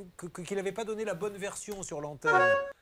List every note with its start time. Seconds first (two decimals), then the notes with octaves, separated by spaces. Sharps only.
2.26 A#4
2.32 F#4
2.39 C#5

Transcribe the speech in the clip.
qu'il n'avait pas donné la bonne version sur l'antenne.